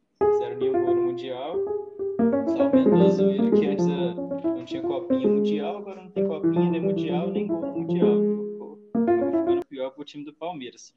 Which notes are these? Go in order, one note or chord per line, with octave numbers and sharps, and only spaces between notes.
G#4
G4
F4
F4
G4
G#4
G4
A#3
C#4
E4
C#4
C4
G#3
F3
G3
G3
A#3
G#3
G3
F3
F3
C#4
C#4
E4
E4
F4
C4
G#3
G3
E3
F3
E3
G3
E3
F3
G3
G#3
E4
C#4
E3
F3
G#3
A#3
F4
C#4
E4
F4